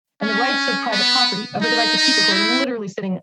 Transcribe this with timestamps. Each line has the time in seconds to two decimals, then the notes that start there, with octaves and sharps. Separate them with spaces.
0.22 C#4
0.92 B3
1.61 D#4
1.97 D#4
2.31 E4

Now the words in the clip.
and the rights of private property over the rights of people who are literally sitting